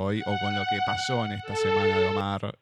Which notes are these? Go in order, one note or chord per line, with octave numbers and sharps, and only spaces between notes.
F#5
A4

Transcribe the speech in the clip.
hoy o con lo que pasó en esta semana de Omar